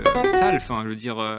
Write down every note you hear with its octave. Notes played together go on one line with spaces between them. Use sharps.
C#5
B3
G4
F#4